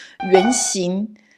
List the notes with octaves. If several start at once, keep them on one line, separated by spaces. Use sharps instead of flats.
G5
F#5
F#5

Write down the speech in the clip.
圆形